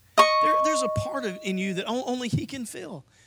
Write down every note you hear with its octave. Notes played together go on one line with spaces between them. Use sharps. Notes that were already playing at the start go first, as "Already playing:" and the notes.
D#5 C#6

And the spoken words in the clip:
There, there's a part of in you that only He can fill.